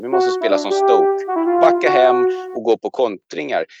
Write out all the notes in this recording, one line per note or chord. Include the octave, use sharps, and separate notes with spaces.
F#4
E4
D4
G4
F#4
E4
F4
F#4